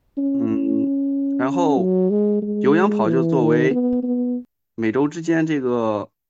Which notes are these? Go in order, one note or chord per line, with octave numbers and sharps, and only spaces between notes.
C#4
C#4
F#3
G#3
G#3
E3
D#3
B3
B3